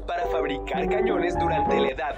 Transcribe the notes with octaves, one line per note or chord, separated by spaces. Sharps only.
G4 B4
F#3 F#4
F#4 G4
D4 F4
D#2 G#5 A5
G3 B3 F4 G#4 B4 C#5